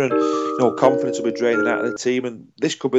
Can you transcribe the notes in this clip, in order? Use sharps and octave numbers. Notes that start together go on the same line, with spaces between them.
D#4 G4 A#4 D5 E6
D#6
D6
D#6
D4 F4 A#4 C#5
D#4 G#4 C5 F6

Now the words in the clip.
And you know, confidence will be draining out of the team, and this could be